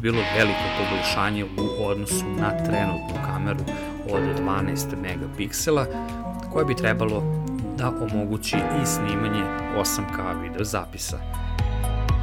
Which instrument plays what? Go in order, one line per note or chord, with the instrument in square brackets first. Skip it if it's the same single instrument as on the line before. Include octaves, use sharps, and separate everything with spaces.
[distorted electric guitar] E2 G#3
[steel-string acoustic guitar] B4
F#3
E3
A5
C#3
D4
[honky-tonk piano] C#3 A4 A6
[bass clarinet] D#2
A#3
F#3
F#4
F3
D#3
C4
G#2
E4
A3
[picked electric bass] E3 [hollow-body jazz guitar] A#3 B3 G#4 [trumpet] D4 [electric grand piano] F5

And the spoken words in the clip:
bilo veliko poboljšanje u odnosu na trenutnu kameru od 12 megapiksela, koja bi trebalo da omogući i snimanje 8K video zapisa.